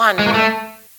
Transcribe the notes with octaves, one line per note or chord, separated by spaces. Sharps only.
G#3
A#3
A3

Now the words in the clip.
Uh,